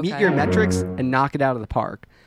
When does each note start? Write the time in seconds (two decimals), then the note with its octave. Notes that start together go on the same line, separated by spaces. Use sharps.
0.24 F#3
0.31 C#3
0.39 G2
0.46 F#2